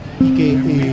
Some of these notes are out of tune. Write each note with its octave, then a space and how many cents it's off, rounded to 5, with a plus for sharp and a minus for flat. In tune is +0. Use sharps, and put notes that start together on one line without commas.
C4 +0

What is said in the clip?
y que